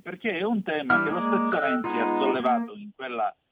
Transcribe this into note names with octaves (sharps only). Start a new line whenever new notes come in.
E3 G3 D4 E4 F6
G#3 A#3 D5
A4 D#5 G5 E6 F#6
G#3 B3 D#4 F4
A#3